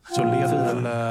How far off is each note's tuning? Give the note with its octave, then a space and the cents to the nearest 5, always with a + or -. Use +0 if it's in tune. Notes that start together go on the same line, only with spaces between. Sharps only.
F4 +0 G5 -45